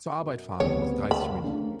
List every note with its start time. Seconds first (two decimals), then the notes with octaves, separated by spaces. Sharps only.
0.18 F#2 B2
0.60 D2 C#3 G3 B3 C4 C#5
1.11 E2 C3 A#3 B5
1.44 A3 C#4 D4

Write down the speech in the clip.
zur Arbeit fahren muss, 30 Minuten,